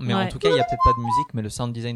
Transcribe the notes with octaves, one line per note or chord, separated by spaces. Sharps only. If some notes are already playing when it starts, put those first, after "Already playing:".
G#4
B4
F5
F5
C6
G#5
B5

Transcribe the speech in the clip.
Mais en tout cas, il y a peut-être pas de musique, mais le sound design